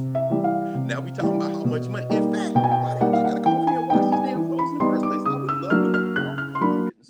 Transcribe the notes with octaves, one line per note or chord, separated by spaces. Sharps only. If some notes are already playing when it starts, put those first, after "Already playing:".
Already playing: C3
E5
E3 G3
F5
C3
E3 G3
B2
G3 A#3 D#4
B2 G5
G#5
G5
G3 A#3 D#4 F#5
F5
F#5
E3 G5
G#5
G3 B3 D#4 G5
G#5
E3
B5
G3 B3 D#4 C6
D6
C#3 D#6
E6
F#3 A#3 D4 F6
F6
C#3 F#6
F6
C6
F#3 A#3 D4 B5